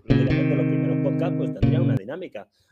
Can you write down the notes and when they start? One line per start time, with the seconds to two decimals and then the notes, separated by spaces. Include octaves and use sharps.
0.10 A#2 C#3
0.30 C3 D#3
1.62 A#2 C#3